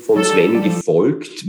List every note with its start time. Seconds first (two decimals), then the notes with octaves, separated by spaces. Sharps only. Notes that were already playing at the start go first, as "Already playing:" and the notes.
0.16 F#3 A4
0.30 G3
0.55 G3
0.66 F3